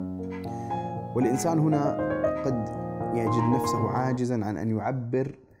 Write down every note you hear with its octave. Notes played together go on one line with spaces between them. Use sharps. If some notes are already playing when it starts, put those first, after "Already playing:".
Already playing: F#2
A#3
A#2
F3 G#5
A#2
G#3 F#5
C4
D#3 F5
D#5
D#2 C5
C#5
C4 D#5
A#2
F3
A#2
D#3 C6
A#5
A#3 G#5
C6
C3 C6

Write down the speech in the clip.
والإنسان هنا قد يجد نفسه عاجزا عن أن يعبر